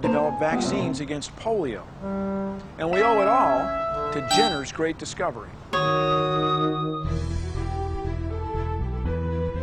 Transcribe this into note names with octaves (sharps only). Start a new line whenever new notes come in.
A#3 D4 C5 A#5
G#5
G3 G#3 B3 F4
F#2 C3 F3
C3
G3
C#4 E5
D3
D4 G5
D#3 F#4 C#5 D#6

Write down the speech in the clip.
developed vaccines against polio. And we owe it all to Jenner's great discovery.